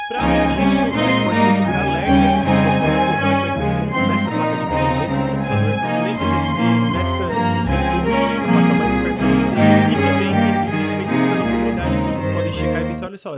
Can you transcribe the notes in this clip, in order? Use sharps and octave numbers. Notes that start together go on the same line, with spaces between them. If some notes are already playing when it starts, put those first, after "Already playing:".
Already playing: G#5
C#2 C#3 F3 A#3 D#4
C3 G3 C#4
A#2 G#3 C4 D#4 C6
G#2 G3 A#3 D#4 A#5
D#2 C#3 G3 G#5
D#2 C#3 G3 C#4 G5
F2 C#3 G3 C4 D#4 G#5
D#2 D#3 G3 C4
G2 G3 C#4
D#2 C#3 F3 G#3
G2 F3 G#3 C4 C6
A#2 F3 C4 D#4 A#5
D#2 C#3 F3 C4 D#4
C#2 C#3 G3 C4
G#2 G3 C4 G#5
C3 F3 A#3 D#4
F2 D#3 A#3 C#4 C6
A#2 F3 A#3 C#4
F2 C3 F3
G2 F3 A#3 A#5
C#2 C#3 F3 C4 G#5
A#2 G#3 C#4 A#4
C2 A#2 F3 A#3 G#4
C2 A#2 G3
C2 C3 D#3 A#3 G#4
G#2 D#3 A#3 D#4 G4
G2 G3 C#4 G#4
G2 D#3 A#3 G4
G2 D#3 G3 G#4
C3 F3 A#3 D#4 G#4
C2 A#2 G3 A#3
D#2 C#3 G#3 C4 D#4
G2 D#3 G3 C5
D#2 D#3 A#3